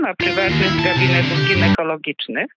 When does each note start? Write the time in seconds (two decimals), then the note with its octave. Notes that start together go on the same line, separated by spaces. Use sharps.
0.21 F4
0.48 D#2
0.61 E4
0.79 A5
0.96 C3
1.23 D3
1.35 G4
1.56 G2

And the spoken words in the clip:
ma prywatnych gabinetów ginekologicznych.